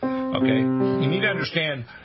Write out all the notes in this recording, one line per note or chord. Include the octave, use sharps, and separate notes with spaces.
C4
C3
G3